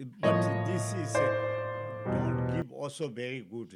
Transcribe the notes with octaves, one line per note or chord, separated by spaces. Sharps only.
A2 F3 A#3 C#5 D#5
C5 D5
E2 B2 G3